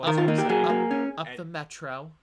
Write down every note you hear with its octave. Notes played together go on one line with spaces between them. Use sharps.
D#3 A#4
F4
A#3 D#4
G4
F#3 G#4
A#3
C#4